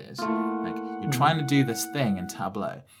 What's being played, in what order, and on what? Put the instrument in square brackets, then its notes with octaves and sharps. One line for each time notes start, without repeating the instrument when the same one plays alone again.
[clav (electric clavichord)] A3 F4 [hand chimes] A#3 E4 [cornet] F#5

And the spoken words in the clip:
is, like you're mm-hmm. trying to do this thing in Tableau,